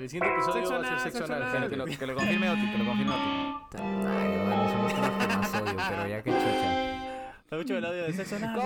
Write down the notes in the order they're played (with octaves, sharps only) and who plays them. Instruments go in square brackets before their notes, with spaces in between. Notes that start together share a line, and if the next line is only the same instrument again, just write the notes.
[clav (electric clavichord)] E4 F#4 B4 C5 E5
[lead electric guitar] G#3 [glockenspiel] A6 D#7 F7
[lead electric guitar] C#4 D#4 [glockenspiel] A5 D6
[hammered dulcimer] E3 F3 A#3 [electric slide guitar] G3 [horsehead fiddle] A5
[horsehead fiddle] A4 D#5
[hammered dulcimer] C4 F#4 [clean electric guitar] G#5
[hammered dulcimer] F4
[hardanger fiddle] C4 C5 [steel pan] D#4 F#4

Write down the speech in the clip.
El siguiente episodio Sexo va a ser sexo anal. Pero que lo, que lo confirme Oti, que lo confirme Oti. Madre, hermano, son los temas que más odio, pero ya que chucha. Está mucho el audio de sexo anal.